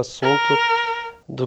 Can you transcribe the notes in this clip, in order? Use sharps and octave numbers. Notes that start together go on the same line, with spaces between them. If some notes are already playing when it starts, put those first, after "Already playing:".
A#4